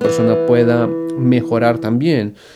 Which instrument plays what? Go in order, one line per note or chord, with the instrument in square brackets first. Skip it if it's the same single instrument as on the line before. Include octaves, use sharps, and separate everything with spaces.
[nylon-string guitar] E3 B3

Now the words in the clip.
persona pueda mejorar también.